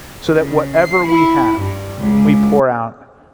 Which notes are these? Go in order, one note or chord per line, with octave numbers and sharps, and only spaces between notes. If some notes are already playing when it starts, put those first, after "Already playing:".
C#3
C7
E4
G2
C#2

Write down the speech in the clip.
so that whatever we have, we pour out